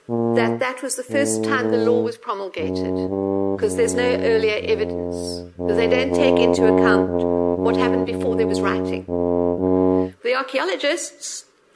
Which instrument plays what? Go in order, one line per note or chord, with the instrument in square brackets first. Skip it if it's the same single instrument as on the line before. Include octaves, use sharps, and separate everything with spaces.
[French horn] A#2
A2
A2
F#2
G2
F#2
F2
F2
F2
F#2
F2
F#2
F#2
F2
F#2